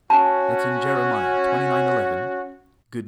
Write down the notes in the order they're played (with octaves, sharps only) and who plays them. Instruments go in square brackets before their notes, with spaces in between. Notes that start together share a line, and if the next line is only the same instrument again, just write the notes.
[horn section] C#4 F#4 [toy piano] G#5 A5